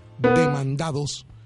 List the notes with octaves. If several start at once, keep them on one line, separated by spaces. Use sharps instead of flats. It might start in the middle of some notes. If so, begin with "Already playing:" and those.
B3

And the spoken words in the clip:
demandados